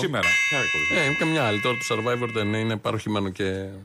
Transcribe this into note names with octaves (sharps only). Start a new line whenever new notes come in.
C#6 G#6 C7 C#7 E7 F#7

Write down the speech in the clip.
σήμερα. Ποια εκπομπή; Ε, καμιά άλλη. Τώρα το Survivor δεν είναι παρωχημένο και